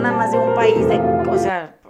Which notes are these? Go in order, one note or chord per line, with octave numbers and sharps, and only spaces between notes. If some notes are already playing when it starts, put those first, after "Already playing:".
Already playing: A#2 G3 C4
A5
C5
A#4
A4
F2 C3 E3 A3 C4 G4
F4
F4
F4
G4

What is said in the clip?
nada más de un país, de, o sea,